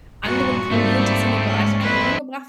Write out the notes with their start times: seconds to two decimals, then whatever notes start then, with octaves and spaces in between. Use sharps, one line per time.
0.25 G2 A#2 F#4
0.71 G#2 G3 A3 A#3 C4
1.01 A3 D4
1.45 G#3 C#4
1.81 F2 C4 E4 B4